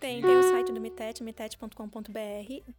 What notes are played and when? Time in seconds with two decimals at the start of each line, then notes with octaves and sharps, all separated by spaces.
0.24 F#4